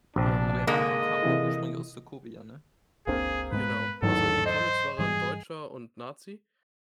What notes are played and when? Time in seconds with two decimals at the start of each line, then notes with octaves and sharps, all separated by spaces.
0.16 A#1 C3 C4 D4
0.67 G#2 D3 G#3 A#3 D#5
1.23 C3 E3 E4
3.07 F#1 C#2 A#3 C4 D4 G#4 A#4
3.52 G#2 G#3 B3 B4
4.02 A1 E2 G#2 D#3 E3 F#3 A4
4.46 C5 D#5
4.99 G#2 E3 G3 G#4